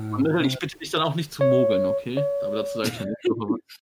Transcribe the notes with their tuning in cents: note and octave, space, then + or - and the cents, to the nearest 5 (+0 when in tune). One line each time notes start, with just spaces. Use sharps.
C#5 +0
C#5 +30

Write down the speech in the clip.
Michael, ich bitte dich dann auch nicht zu mogeln, okay? Aber dazu sage ich ja nicht.